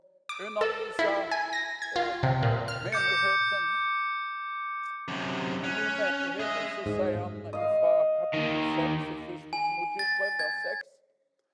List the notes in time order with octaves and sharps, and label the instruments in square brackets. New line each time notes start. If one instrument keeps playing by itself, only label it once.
[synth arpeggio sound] D6
A4
E4
G#5
A#6
G#6
F4
C3
A#2
F6
[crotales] D6 G6 C#7
[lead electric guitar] F#2 C3
[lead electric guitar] C#4 [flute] F#6
[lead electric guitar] G#4 D#5 [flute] E5
[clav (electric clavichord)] G#2
[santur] D#5 F5
[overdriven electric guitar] D#2 D#3
[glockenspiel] G#5
A6
G#6